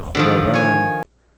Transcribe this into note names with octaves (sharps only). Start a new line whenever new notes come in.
D3 D#3 F3
C#5 G#5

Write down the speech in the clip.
خداوند